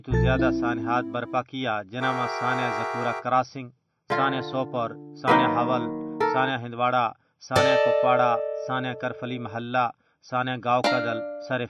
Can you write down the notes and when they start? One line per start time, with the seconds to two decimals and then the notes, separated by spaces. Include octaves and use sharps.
0.11 B1 B2 F3 A4 A6
0.36 C4 E4
2.01 F#4 G#4 A#4 E5 G5 D6
4.10 D3 F4
5.28 D#3 F#3 A#3 B4
6.20 A4 A#4
7.56 A4 D5 D#5 A5
10.84 D4 F5 A#5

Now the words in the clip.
تو زیادہ سانحات برپا کیا، جنہ میں سانیہ زکورہ کراسنگ سانیہ سوپر سانیہ حول سانیہ ہندواڑہ سانیہ کپواڑہ سانیہ کرفلی محلہ سانیہ گاؤں کا دل سر